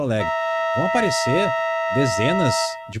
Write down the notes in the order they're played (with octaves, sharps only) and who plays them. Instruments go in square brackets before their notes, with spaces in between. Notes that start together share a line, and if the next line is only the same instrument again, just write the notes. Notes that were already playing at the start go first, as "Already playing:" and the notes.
[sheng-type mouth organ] E5 A#5